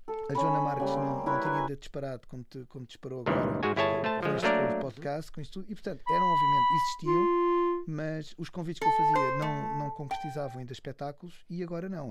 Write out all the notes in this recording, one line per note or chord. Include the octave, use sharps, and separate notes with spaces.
A4
C#4 B5
C#3 G3 A#3
C4
E4 A#4 B4 C#5
B4 G#5
C#2 G2 A#2 D#3 E3
G#2 G#3 F#4 G#5
G1 E4 G#4 C#5 G#5 A5
A3 C5 A5
F3 G#3
F#3 A3 A#3 D4 A#4 D5
B5
F4
A4
C5
A3
G5